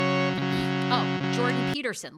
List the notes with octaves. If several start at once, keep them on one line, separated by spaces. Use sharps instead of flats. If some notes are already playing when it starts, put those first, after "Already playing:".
Already playing: C#3 F#3 C#5
C#3 F#3
C#3 F#3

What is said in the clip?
oh, Jordan Peterson.